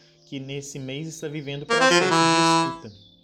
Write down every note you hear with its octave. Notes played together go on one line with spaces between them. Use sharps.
A#3
C4
F3
F#3
E3